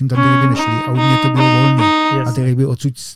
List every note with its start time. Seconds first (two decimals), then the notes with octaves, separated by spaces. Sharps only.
0.15 C#4
0.56 D#4
0.97 D#4
1.37 D#4
1.79 D#4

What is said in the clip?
jim tam ty ryby nešly a u mě to bylo volný. Yes. A ty ryby odsud